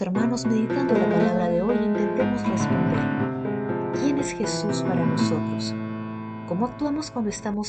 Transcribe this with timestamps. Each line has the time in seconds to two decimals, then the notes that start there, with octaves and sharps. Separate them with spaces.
0.15 B2
0.20 C3
0.44 B2
0.70 F3
0.89 A3
0.95 G#3
1.11 G#3
1.20 A3
1.69 G#3
1.95 F3
2.20 G#2
2.44 A2
2.60 D3
2.69 C3
2.87 C3
2.94 D3
3.19 C3
3.45 G#3
3.69 F3
3.93 F3
4.19 F3
4.43 E3
4.69 C3
4.85 B2
4.96 B2
5.03 A2
5.19 A2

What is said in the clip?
hermanos, meditando la palabra de hoy, intentemos responder. ¿Quién es Jesús para nosotros? ¿Cómo actuamos cuando estamos